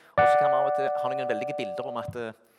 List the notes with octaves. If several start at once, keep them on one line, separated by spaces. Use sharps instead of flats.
D5 F#5